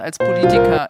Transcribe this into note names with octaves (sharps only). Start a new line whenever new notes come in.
A#2 C5
C2 F4
A#4